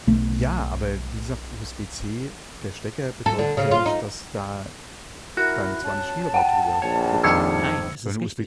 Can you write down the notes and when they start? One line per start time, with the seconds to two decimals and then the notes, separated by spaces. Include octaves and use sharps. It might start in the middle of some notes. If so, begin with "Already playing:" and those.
0.07 B1 A3
3.26 A4
3.39 D3
3.57 C#3
3.71 F4
3.86 D#4
5.37 E4 F#4 A#4 F#6
5.84 C#4 A5
6.34 F#5 G5
6.82 A#1 C#5
7.24 F2 D#3 G3 E6 G#6 C#7